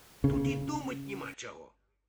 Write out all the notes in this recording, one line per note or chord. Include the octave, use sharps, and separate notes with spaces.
C#3